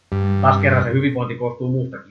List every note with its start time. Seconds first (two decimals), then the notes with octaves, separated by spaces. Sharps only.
0.12 G2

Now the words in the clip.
Mm. Taas kerran se hyvinvointi koostuu muustakin.